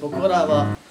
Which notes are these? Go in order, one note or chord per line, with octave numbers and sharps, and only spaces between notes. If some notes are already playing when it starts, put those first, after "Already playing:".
F#2
G#2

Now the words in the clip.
pokorava